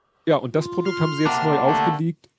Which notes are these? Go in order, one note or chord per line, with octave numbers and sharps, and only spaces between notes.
F4
C6 F6
C3 A#3 D4 F#5
D3 A3